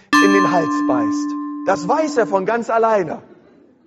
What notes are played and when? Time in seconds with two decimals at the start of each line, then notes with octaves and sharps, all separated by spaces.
0.13 D4 C6